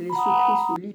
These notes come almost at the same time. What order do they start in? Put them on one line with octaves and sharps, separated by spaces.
B5 A#5 F#5 D#6